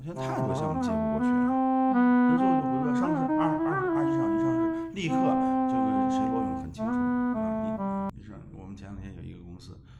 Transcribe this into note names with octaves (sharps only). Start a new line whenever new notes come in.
C3
C3
C3
D#3
C4
B3
A3
B3
C4
B3
C4
C4
B3
D#4
C4
D#4
E4
G4
F#4
E4
C4
A3
B3
A3
G3